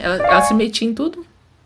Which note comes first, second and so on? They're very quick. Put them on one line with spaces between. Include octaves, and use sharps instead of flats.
D5 F5 C#6 G#5